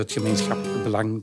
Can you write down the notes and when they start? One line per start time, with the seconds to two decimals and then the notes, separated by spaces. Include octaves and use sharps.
0.11 G#4
0.19 B4
0.26 G2 D3 G#3 D4 C5
0.40 B4
0.45 G#4
0.64 G4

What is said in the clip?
het gemeenschappelijke belang